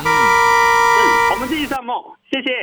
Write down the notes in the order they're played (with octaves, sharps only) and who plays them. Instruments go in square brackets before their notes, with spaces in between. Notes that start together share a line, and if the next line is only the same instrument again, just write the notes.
[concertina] A#4 B5 D6